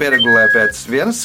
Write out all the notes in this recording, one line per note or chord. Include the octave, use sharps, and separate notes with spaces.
A#6
G7
G#6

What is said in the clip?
pieregulē pēc vienas